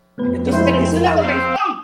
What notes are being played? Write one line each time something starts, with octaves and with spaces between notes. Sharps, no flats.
F2 A3 B3 B4
G#3 E4 C5
C4 F5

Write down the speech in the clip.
Entonces, pero no es una convención.